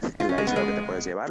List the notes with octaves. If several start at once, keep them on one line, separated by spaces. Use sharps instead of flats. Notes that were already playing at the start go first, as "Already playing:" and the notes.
F4
C#4
G#3
B3
G#3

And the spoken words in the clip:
en la isla, lo que te puedes llevar.